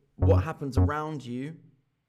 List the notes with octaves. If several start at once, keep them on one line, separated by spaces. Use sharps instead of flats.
F#2
F#2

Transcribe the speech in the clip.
what happens around you